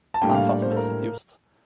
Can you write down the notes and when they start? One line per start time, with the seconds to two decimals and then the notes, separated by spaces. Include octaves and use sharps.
0.14 A5
0.21 A2 G3 A#3 D4 G5
0.35 F5
0.49 D5
0.62 C5
0.72 A4
0.77 A#4